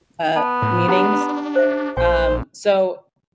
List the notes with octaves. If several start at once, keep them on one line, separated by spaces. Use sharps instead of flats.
B3 A5
A2
D4 G4 F#5 A#5
C5 E5
A#1 C5 G#5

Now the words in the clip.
uh, meetings. Um, so